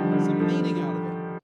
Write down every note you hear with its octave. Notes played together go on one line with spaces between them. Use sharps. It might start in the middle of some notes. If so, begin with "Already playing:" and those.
Already playing: D3 D#3 F3 G3
D3
D#3
D3 F3